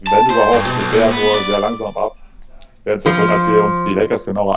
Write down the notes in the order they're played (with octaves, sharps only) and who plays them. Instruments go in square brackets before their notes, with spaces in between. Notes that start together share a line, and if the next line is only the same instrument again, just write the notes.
[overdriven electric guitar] A5
C5
G2
B2
B1
A#2
B3
D5
[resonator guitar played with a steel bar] F3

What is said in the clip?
wenn überhaupt, bisher nur sehr langsam ab. Wir hatten es ja vorhin, als wir uns die Lakers genauer